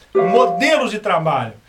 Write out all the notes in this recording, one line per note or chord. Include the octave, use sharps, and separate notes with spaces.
G4 B4 C#5 F5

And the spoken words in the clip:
modelos de trabalho.